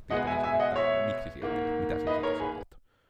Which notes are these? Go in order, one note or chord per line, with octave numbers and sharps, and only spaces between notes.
B2 G#3 B3 D#5 F#5
E5 G#5
E5 G#5
D#5 F#5
C#5 E5
G#2 D#3 A#3
B4 D#5
A#4 C#5
G#4 B4